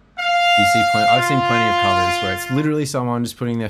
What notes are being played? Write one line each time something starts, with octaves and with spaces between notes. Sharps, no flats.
F5
F4